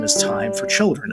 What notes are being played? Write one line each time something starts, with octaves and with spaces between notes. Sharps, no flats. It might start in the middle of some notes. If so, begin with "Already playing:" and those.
Already playing: D4
G3